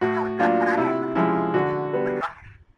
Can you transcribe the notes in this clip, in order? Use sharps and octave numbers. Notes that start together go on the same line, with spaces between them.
A2 F#4
F#3 A#3 D4 F4
C3 E4
F3 G#3 C#4 E4
D3 F#4
G3 B3